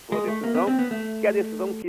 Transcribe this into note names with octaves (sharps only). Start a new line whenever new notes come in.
G#3
A3
A#3
B3
C4
B3
A3